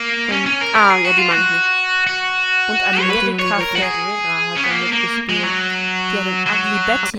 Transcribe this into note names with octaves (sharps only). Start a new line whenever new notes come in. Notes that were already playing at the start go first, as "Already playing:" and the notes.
Already playing: A#3
C#4
C#4
A#4
A#4
G#4
F#4
F4
F#4
F#4
C#5
B4
C#5
A#4
F#4
G#4
C#4
B3
A#3
A#3
G#3
F#3
F#3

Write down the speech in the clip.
Und, Ah, ja, die mag ich nicht. und wirklich. Ferrera hat da mitgespielt. Die hat in Ugly Betty.